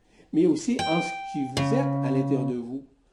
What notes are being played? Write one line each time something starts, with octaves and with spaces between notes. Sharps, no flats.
G5
C#3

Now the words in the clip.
mais aussi en ce qui vous êtes à l'intérieur de vous.